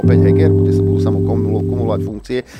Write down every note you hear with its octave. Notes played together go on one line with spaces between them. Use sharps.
G2 E3 B3 D4 G4